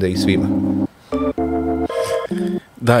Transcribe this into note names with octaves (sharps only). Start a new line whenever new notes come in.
G2 G3 C4 C#4 D#4
D2 C4 C#4 A4 D5 D6
D#2 C4 E4 A4 F5
A#4 C5 D#5 E5 C6 G#6
F#3 G#3 F4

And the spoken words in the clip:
da i svima Da,